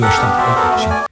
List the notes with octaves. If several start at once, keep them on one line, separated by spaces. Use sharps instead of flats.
G4 A4 A#4 F#5
B3 D4 G4
F#4 C5 D5 E5
B3 F#4 A4 A#4
A3
D5 G#5